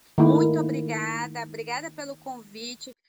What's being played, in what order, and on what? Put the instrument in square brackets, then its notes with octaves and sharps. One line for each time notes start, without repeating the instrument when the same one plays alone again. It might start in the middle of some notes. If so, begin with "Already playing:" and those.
[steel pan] D#3 A3 A#3 E4